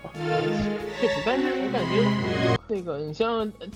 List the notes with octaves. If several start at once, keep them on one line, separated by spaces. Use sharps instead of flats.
D#3 F4 A4 F5 F6 A6
G#3
C#5 A5 A#5 A6 B6
C4 F#4
C3 G#3 B5 C6
F#2 A#2 F#4 D#5 C6 G#6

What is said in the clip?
啊，确确实，但是我感觉那个你像